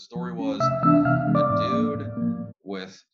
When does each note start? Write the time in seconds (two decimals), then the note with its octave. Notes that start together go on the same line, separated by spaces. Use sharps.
0.16 F3
0.38 A3 C#4
0.60 C3 E5 E6
0.83 E3 G#3 B3 D4 E5 E6
1.05 C3 F5 F6
1.27 E3 G#3 B3 D4
1.35 D5 D6
1.50 A2
1.72 F3 A#3
1.95 A2
2.17 F3 A#3